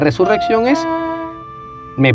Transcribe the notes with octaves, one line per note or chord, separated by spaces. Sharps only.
F5
E4